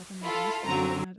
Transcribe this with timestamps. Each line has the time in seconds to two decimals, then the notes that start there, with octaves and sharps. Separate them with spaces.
0.22 E4 F4 A4
0.65 F#2 D3 F#3 C4 A#5